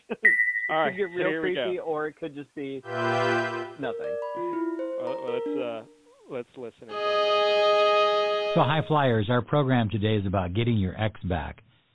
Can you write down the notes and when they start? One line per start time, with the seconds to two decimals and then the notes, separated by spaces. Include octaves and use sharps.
0.25 A#6 B6
2.82 A#2 F4 G4 B4 E5 G6
3.84 A#4
4.04 D5
4.22 B5
4.37 F4
4.53 E4
4.79 C5
5.07 A#5
5.28 A#4
5.46 D4
6.94 G#4 D#5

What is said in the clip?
it All right, could get so real here creepy, or it could just be nothing. well, well, let's uh, let's listen and find out together. So High Flyers, our program today is about getting your ex back